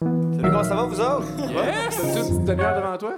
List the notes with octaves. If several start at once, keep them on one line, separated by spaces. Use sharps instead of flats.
E3 B3
A#1 D#3 F#3 E5 F5
C#3 F3 D#4
G1 F2
C#5 F#5